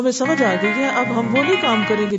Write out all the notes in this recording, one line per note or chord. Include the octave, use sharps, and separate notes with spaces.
C2 C#4
C#4
G#3
D#4
G#3 F4
G#3
C2
A#2
F4
G#3 F#4
G#4
A#2 G#4
F#4
D#2 D#4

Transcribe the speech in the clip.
ہمیں سمجھ آ گئی ہے، اب ہم وہ نہیں کام کریں گے